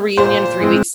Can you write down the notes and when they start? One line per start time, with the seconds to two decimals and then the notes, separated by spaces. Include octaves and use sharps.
0.17 A#2 C5
0.60 G#3 C4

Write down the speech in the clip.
reunion three weeks